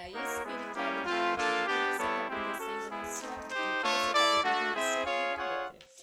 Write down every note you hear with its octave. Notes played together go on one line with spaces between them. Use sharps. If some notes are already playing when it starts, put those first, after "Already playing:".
A#3 D#4 F#4 A#4 C#5
G#3 B3 E4 G#4 B4
G3 A#3 C#4 E4 G4
A3 C4 F4
A#3 D4 F4 A4
B3 D4 G4
G3 B3 E4 A4 C#5
G#3 C4 E4 G4
C#4 F#4 A4
G#3 B3 E4 G#4
A3 C4 D#4
D#4 G4 C5
A3 D4 F4 A4 C#5
E4 A4 D5
A3 D4 F#4
C4 E4 G#4 C5 E5
F4 G#4 C#5 F5
F4 G#4 C#5 F#5